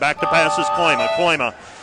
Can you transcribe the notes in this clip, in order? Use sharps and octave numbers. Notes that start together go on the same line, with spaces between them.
D5 G5 A5 D6 D#6
E5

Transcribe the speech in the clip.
Back to passes Kooima. Kooima